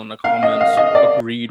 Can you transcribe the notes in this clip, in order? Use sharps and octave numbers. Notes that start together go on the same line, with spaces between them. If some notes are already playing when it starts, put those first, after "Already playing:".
F5
D#5
F5
D#5
D5